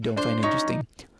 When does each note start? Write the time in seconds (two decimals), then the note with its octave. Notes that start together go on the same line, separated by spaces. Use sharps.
0.16 D4 C5
0.43 C#4 D#4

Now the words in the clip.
don't find interesting.